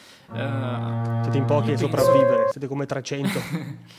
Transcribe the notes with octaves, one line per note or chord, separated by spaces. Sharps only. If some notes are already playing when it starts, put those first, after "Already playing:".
A#2
C5 C#5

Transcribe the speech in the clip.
Uh, siete in pochi a sopravvivere, che... siete come 300.